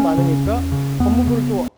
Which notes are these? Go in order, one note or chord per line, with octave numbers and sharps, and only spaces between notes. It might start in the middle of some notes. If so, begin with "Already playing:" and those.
Already playing: C#4
C#3
E2
C#3
E2 B3
C#3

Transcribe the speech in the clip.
많으니까 법무부를 또